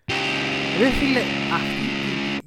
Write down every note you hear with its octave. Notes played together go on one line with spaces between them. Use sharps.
C#2 G4